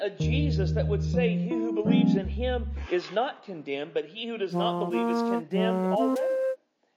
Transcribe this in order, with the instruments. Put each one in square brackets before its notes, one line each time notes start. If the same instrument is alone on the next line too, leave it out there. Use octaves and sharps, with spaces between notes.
[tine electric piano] D#2 D#3
F3
E4
E3 F#3 G#3 B3 C#4
C#2
[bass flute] F3
A#3
F#3
C4
C5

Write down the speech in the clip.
a Jesus that would say he who believes in him is not condemned, but he who does not believe is condemned already.